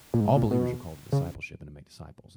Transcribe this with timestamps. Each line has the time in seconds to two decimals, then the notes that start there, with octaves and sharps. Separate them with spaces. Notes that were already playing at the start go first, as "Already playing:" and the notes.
0.14 A#2
0.20 G#2
0.36 A#2
0.51 B2
1.12 C#3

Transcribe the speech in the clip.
all believers are called to discipleship and to make disciples.